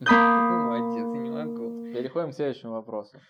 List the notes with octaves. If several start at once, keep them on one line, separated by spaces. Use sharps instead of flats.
A#3 B5 D#6 G6